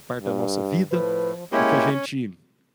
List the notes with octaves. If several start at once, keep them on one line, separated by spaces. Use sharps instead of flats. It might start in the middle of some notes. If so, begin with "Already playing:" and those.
G2
A2 F3 B4
G#3 A#3 C#4 E4 G4 C#5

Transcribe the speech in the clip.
parte da nossa vida e que a gente